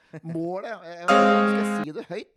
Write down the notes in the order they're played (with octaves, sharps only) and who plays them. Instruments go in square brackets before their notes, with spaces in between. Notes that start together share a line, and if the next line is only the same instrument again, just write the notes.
[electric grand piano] G#3 C4 C#5 F5 D#6 F6